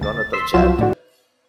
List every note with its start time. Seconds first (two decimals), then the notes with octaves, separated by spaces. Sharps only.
0.01 D2 A6
0.33 C6 E6 B6
0.54 C2 F3 F#3 F4 F#4 E7
0.79 A2 D3 F#4